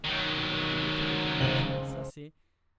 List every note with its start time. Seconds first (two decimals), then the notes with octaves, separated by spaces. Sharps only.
0.05 D#3 F#3
1.40 C#2 C4 F#7